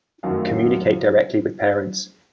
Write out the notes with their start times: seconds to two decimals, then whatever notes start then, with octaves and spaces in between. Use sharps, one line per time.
0.23 F#2 D#3 F#3 A3 F5